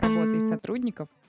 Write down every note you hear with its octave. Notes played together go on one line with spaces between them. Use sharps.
A3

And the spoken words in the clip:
работы и сотрудников